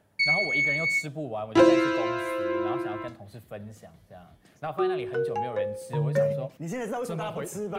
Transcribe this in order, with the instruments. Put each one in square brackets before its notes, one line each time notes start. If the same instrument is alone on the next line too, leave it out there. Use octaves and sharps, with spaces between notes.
[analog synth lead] C#7
[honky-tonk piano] E4 F4 C5
[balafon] F#4
A#4
G#5
C5
D3
C#5